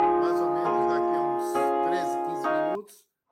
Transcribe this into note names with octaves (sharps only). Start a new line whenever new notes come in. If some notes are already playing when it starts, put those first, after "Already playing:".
Already playing: F3 G#3 D#4 G#4
A#3 F4 G#4
C#4 G#4 F5
D#4 C#5 F5